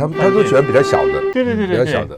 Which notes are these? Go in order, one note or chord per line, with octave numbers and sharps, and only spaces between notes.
G4
G4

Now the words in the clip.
他他都喜欢比较小的，对对对对，比较小的。